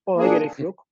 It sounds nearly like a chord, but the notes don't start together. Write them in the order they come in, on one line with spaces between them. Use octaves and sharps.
A#3 G#4 D4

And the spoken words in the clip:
Ona gerek yok.